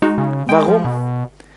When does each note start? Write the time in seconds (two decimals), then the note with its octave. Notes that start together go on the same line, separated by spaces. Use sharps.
0.02 G#3 D#4 F#4
0.18 C#3
0.49 G#3 G5
0.68 F3
0.85 B2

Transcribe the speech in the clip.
Warum?